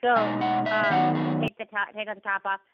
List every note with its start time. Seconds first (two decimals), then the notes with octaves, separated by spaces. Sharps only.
0.16 B2 G#3 D#4 G#5
0.41 F#5
0.66 E5
0.84 E5
0.90 D#3 F#3 B3 D#4 F#5
1.15 G#4